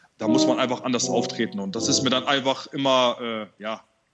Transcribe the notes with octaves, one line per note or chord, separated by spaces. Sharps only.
D#3 G3 D#4
C3 F#3 B3
G2 D#3 A3 C4 E4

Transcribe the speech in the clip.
da muss man einfach anders auftreten. Und das ist mir dann einfach immer äh, ja,